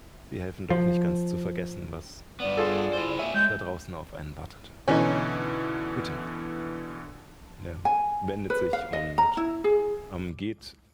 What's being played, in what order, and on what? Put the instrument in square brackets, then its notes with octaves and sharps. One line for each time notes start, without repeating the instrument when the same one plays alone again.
[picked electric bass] F3
[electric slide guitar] G2 B3 [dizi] D5
[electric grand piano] F4 G#4 A4
[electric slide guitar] E4 C5
[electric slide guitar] A#3 G4 G#5 [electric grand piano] C#5 E5
[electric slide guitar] G#3 [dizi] G6
[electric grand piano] B2 D3 E3 [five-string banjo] C#4 D#4
[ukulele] G#5
B4
F5
D#5
A#5
E4
G#4